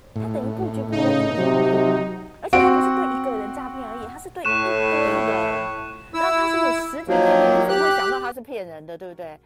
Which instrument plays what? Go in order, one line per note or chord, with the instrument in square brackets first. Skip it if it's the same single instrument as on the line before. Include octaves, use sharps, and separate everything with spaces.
[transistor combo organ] A2
[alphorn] C#3 [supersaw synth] D#4
[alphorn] C3 [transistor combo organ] F#3
[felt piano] C4 F#4 F#5 D7
[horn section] A2 [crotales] C#6 F#6 E7
[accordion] E4 E6
D#3 F3 F#3 A#3
G4 F#6